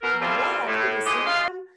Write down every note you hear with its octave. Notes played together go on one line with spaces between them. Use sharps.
B2 A#4
E3 F3 G3 A3 C4 F4
A2
A#2 G#3 G4 D#5
F4 F5